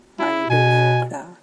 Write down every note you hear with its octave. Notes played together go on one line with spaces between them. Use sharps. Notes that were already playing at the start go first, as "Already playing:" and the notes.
E4
B2 G#5